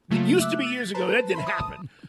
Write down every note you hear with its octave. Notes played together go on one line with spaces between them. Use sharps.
C#3 F#3 A3 A#3 F4
E5 D6 E6 F#6
A6 B6
B4 C5 A5 A#5
E5 B5 C6
A5 D#6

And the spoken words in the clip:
It used to be years ago that didn't happen.